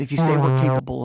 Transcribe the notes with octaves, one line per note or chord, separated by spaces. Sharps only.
E3
D#3
D3
C#3
C3